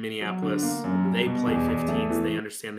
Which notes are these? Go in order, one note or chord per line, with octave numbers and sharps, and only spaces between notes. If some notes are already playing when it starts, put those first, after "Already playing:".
F#3
D3
A#3
F#2
G3
B2
E2
E2
A3
E3